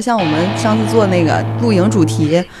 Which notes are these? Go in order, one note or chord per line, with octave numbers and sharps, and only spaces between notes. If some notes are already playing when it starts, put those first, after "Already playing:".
A2 E3 A#3 G#5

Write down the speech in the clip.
像我们上次做那个露营主题，